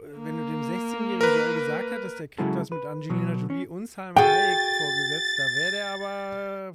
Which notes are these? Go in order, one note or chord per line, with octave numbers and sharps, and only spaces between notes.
A#3
A#4 B4
C#3 F#3 G#3 E4 F#4 A4
B4
B2 F#3 B3
C#4
F#4 G#4 G5 A6